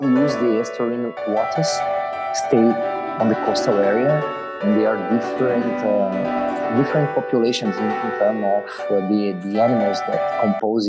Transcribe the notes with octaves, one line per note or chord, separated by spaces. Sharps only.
A4 C#5
B4 D5
C#5 E5
D5 F#5
E5 G5
D5 F#5
E5 G5
D5 F#5
E5 G5
G5
D5 F#5
D5 F#5
D5 F#5
E4 G4
E4 G4
E4 G4
D4 F#4
E4 G4
D4 F#4
C#4 E4
D4 F#4
F#4 A4
A4 C#5
A4 C#5
B4 D5
A4
G4 B4
G4 B4
E4 G4
D4 F#4
D4 F#4
B3 D4
G3 B3
G3 B3
B3 D4
E4 G4
D4 F#4
D4 F#4
F#4 A4
A4 C#5
G4 B4
F#4 A4
G4 B4
F#4 A4
D5 F#5
E5 G5
D5 F#5
D5 F#5
E5 G5
D5 F#5
E5 G5